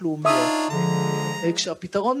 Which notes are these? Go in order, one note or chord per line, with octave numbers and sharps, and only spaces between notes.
D4 D#4 F4 C#5 E5 D#6
D3 F3 G#3 A#5